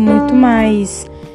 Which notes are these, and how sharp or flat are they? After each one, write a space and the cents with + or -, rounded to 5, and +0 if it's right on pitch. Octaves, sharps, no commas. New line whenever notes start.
D4 -30